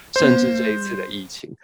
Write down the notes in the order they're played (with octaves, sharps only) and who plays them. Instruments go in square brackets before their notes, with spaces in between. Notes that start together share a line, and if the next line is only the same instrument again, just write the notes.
[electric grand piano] C5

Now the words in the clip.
甚至这一次的疫情